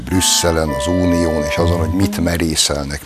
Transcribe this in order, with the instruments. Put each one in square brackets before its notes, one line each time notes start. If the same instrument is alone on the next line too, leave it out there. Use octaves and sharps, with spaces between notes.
[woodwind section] A3 B3 A5
D5 B5
[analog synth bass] F#2
G#3